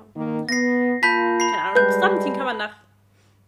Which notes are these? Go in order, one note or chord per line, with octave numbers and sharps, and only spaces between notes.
D#3 A#3
B3 A#6 C7
A#3 F4 A5 B5 G6 B6
B5 C7
G3 G#3 B4 G6